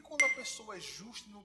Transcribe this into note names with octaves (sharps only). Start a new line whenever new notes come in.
C7